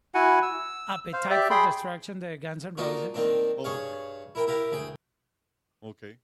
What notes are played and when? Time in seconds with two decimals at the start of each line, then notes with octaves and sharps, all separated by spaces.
0.14 E4 F#4 F#5 G#5
0.42 E6
1.13 C5 F5
1.30 G4 D5 E5
1.50 G#4 G5 B5 C6
2.77 A#3 D4 D#4 F4 F#4
3.14 D#3 A#3 C4 D4
3.64 G2 G#4 C#5 F5
4.35 E4 A#4 G5
4.47 E4 G4 A#4 F5
4.72 D2 G#4 G5